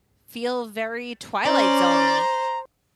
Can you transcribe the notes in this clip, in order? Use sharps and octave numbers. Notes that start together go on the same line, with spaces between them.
C#4 C5 D5 A#5